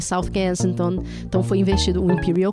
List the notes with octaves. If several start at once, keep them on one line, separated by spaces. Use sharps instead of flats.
A#1
A#2
A#1
A#2
D#2 A5
C#3 E3 A5
G#5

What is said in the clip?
South Kensington. Então foi investido o Imperial